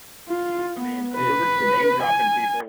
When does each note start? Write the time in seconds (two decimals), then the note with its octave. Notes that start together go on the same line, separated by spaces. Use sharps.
0.29 F4
0.77 B3
1.15 B4
2.04 G#5